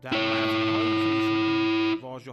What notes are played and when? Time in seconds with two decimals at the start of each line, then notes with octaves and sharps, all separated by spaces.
0.12 E4 C#5